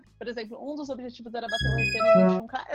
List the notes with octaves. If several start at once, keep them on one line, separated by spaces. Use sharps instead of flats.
G#6
C2
D#7
E5
F#3